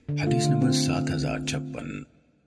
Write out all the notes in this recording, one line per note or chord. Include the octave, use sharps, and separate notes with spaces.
D3
A3 F4
D3
C4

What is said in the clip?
حدیث نمبر سات ہزار چھپن۔